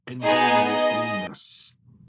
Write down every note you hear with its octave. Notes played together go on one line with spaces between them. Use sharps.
B3 D#4 G#4 D#5
D#5